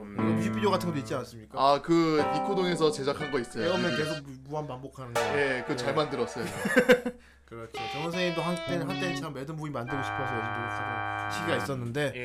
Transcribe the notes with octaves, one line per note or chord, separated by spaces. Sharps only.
A2
G3 C4 A#4
D5 F#5
D#5 F6 G6
A#4 D5 E5 F#5 G#5 A5
G#4 G5
E4
C#3 C#4
F#4
G#2 G5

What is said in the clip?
음. 이거 뮤직비디오 같은 것도 있지 않습니까? 아, 그 니코동에서 제작한 거 있어요. 에어맨. 계속 무- 무한 반복하는 거. 예, 그거 잘 예. 만들었어요. 그렇죠. 정 선생님도 한때 한때는 참 MAD movie 만들고 싶어서 열심히 노력하던 시기가 있었는데 예.